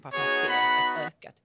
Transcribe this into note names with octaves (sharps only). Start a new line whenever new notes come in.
B3 D#4 F#4 G#4 C#5
F#5 B5